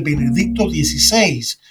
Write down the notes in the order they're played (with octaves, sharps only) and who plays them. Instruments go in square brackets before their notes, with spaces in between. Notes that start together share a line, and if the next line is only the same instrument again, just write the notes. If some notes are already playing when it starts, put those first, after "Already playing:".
[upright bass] C2 A#3